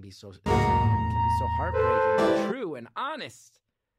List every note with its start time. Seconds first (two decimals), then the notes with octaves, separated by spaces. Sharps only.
0.46 C#2 F#2 A2 G#3 A#3 F#4 A#5
0.81 E1 A2
1.74 A4 B4 C5
2.18 G#3 E4 G4 D5